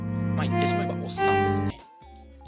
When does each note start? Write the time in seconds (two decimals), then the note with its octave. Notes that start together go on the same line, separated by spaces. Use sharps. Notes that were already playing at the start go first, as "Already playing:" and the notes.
Already playing: G#2 F3 A#3
0.51 F4
1.18 G2 D3 G#3 G4